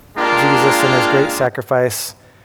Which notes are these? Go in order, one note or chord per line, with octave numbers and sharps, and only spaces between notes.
G#3 A#3 D4 F4 G4 A#4